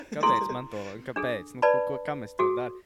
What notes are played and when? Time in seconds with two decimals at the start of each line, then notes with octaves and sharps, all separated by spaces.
0.23 E4 G#4 A4 C6
1.16 D4 G#4 A4
1.62 B4 D5 A5 B5
2.39 F#4 G#4 A4